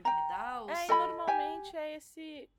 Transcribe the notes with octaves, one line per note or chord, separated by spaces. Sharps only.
G5 A#5
A4 D#5 G#5 B5
G4 G5 G#5